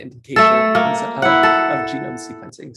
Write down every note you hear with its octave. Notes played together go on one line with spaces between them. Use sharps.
A3 A4
A#3
E4 F#5
A4